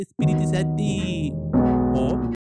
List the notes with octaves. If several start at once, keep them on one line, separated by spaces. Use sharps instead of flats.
D#2 D#3 F#3 B3
E1 D#2 D#3
B1 B2 G#3 B3
A#2